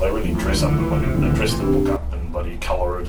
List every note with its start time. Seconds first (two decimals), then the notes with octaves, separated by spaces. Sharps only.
0.23 E2 F3 A3 E4
0.34 F2
0.45 G2
0.57 D3
0.68 D3 F3 A3 E4
0.80 E3
0.92 D3
1.02 C3
1.14 A2 D3 E3 A3 C4 E4
1.25 D3
1.49 A#2
1.60 C3 E3 G3 D4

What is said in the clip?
They really dress up the bloody, they dress the book up and bloody colour it